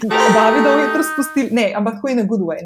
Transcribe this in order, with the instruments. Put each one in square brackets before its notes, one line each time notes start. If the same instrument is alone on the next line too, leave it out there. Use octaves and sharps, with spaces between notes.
[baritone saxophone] A3 [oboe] D#4 [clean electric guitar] F#4 G4 A#4